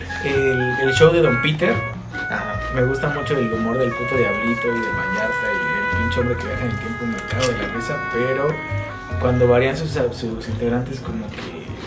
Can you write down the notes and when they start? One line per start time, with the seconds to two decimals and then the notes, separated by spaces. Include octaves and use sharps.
0.09 G#5
0.35 F#5
0.60 G#5
0.85 F#5
1.24 C#4
1.62 C#5
2.13 F#5
2.38 D#5
2.58 D#5
2.77 F#5
2.96 F#5
3.09 F#5
3.15 D#5
3.91 C#5
4.56 C#5
4.68 B4
6.21 G#4
6.34 B4
6.45 G#4
7.75 F#4
8.51 D#4
8.89 F#4
9.28 G#4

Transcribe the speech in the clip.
El, el show de Don Peter. Ajá. Me gusta mucho el humor del puto Diablito y del Vallarta y el pinche hombre que viaja en el tiempo me cago de la risa, pero cuando varían sus, sus integrantes como que